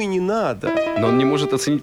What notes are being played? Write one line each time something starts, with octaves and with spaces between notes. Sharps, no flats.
E4
D#5
E4
E5
G4